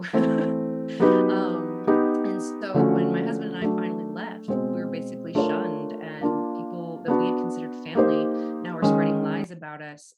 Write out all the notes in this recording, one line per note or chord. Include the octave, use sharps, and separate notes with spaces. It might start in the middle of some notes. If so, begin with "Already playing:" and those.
E3 A3 C4
F#3 B3 D#4 G4 B4
B3 D#4 G4
D3 F3 A3 C#4 F#4
F#3 A3 D4 F#4
B2 G#3 C4
A3 D4 F4 A#4 C#5
A#3 D4 F4
B3 D4 F#4
A#3 D#4 G4 C5
D#3 G#3 C#4